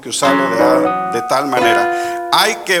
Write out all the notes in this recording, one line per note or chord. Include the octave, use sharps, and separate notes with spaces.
E3 F#3 C#4 C6
D#4 B4 C#5
F#5 D#6
F4 B4